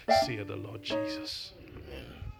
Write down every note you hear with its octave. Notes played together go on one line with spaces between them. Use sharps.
D5 E5 F5 G5
D4
D#4 C#5